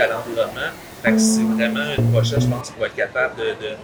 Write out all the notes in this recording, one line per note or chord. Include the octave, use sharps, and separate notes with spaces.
A3
A#2
B2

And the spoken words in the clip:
à l'environnement. Fait que c'est vraiment une pochette, je pense, pour être capable de,